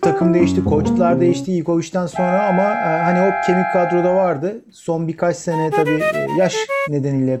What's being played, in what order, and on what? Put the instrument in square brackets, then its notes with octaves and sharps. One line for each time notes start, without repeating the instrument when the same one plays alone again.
[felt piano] G4
E4
F#2
E1
A#3
C3
C#4
[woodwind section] E5 F5 G5 G#5
[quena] A#5
G#4
B4
D#5
E5
A#5
E5
A4
C#5